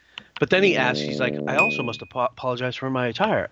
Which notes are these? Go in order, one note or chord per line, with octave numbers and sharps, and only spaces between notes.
D2
D#7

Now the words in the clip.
but then he asks, he's like, "I also must apo- apologize for my attire.